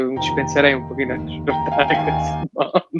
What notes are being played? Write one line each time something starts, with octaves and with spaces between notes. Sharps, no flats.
F2 C3 D#3 A#3 G5 A#5
F1 D#2 D#3
G5 A#5
F5 G#5
G5
D#2 D#3 A#3 F5 G#5